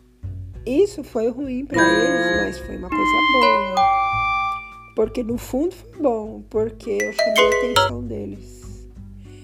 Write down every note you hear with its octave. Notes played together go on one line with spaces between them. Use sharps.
F3 E4 B5 G6 G#6 A#6
D#4 C6
C#5 B5
G5 D6
B6
D#5 E5 B6
G#4 B4 C6 C7 C#7 G7
B6
C#5 A#5 E6 F6 F#7 G7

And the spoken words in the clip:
Isso foi ruim para eles, mas foi uma coisa boa. Porque no fundo foi bom, porque eu chamei a atenção deles.